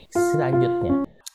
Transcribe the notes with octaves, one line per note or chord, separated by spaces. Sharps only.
F4
F4
C#4